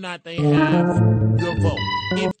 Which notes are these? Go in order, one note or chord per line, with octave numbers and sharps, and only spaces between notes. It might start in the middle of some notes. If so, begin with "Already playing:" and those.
D3
D#4
F3
A2
A2
A5
G2
B5
F#3